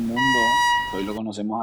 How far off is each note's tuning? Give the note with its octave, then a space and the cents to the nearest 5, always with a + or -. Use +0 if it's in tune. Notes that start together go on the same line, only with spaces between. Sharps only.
B5 -45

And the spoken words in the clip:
mundo, que hoy lo conocemos